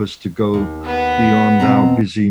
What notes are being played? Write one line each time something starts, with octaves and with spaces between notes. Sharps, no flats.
D#2
B3
B2 C4 A#5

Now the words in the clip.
us to go beyond our busy